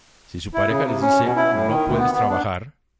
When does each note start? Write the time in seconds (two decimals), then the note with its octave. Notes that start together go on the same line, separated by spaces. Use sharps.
0.54 E4
0.68 C#3
0.85 C3
1.02 C#4
1.24 B2
1.36 E4
1.53 A2
1.68 D#3
1.86 D2
1.99 B3
2.13 B3
2.30 D4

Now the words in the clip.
Si su pareja les dice no puedes trabajar,